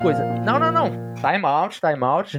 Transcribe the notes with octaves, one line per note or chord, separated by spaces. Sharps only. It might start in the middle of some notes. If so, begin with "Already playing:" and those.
Already playing: A#2 F5
F3 A#3
A#2
F3 A#3